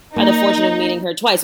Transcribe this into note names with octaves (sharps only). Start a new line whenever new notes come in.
A#3 D#4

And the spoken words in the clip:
I had the fortune of meeting her twice.